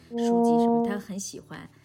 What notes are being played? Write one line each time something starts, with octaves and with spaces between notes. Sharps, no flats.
A#3